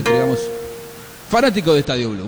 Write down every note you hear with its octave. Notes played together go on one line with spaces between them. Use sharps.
A#3 F4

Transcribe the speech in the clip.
entregamos. Fanáticos de Estadio Blue.